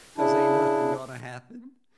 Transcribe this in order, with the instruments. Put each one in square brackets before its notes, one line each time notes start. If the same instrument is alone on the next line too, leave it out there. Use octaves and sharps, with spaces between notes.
[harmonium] C#3 D4 E4